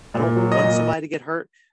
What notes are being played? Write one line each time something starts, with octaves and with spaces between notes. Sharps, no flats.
A#2
F#3
D#5
A#2